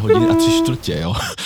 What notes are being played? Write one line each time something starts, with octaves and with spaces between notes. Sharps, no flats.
A4
F#4
E4